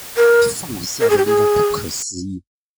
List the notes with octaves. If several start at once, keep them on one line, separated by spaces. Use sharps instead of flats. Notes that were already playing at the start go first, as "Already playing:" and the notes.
A#4
A#4
G#4
G4
G#4